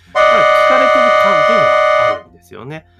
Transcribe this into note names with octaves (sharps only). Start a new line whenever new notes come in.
D5 D#5 F#5 C6